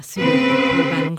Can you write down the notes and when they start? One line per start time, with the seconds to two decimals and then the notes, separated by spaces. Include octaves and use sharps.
0.18 C#3 C4 B4